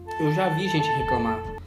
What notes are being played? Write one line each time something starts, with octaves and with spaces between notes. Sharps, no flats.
A4